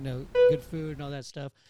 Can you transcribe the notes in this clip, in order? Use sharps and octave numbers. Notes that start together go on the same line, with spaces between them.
B4